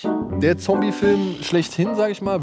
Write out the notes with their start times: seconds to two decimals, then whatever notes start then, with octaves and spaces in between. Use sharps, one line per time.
0.04 G3 A3 D#4 F#4 G4
0.30 F#2 G3
0.73 B3 D4 F#4 G4 C5 F#5
1.04 D4
1.84 C4 A#4 D5 D#5